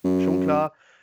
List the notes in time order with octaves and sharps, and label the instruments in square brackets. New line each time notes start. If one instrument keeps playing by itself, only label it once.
[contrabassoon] F#2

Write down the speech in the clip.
schon klar.